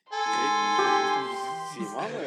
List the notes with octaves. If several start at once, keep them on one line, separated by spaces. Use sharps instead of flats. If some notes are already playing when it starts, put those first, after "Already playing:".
A4 G#5 C6
G4